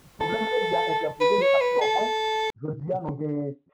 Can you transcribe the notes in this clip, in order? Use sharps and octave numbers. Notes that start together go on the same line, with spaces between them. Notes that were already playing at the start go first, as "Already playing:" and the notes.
A4
B4
C#5
B4
A4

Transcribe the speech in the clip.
problem peyi ya interpele, li sakte wapwen, jodi ya nou gen